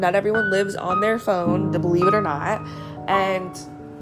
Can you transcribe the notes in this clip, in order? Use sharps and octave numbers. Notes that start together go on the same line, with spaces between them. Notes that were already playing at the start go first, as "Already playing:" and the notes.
Already playing: D#3
F#6
D#6
G#2 D#3
D#6
C#6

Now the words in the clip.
Not everyone lives on their phone believe it or not. And